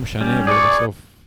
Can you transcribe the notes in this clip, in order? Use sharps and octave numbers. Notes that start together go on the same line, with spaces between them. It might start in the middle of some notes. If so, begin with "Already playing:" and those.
G3 C#4
G#4 B4 D5 C#6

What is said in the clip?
משנה, ובסוף